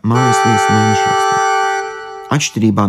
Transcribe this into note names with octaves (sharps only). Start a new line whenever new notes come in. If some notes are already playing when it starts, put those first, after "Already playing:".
G4 A4 D6 F#6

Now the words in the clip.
mājas viesa mēneša rakstā. Atšķirībā